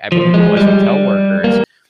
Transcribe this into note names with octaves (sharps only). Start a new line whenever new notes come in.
F3
G#3
G3
A#3